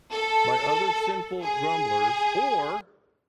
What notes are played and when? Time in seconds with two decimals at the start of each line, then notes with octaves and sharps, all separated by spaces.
0.12 A4
1.42 G#4